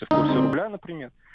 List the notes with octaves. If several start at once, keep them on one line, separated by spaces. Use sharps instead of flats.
D3 D#4
G3 C4